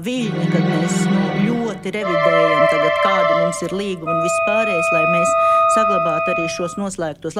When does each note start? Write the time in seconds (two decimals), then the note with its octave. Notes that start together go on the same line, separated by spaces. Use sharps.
0.14 D#3 F3 G3 F#5 C#6 B6
1.99 D5 E5 C6
4.07 E5 D#6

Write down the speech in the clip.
viļņa, kad mēs nu, ļoti revidējam tagad, kādi mums ir līgumi un viss pārējais, lai mēs saglabātu arī šos noslēgtos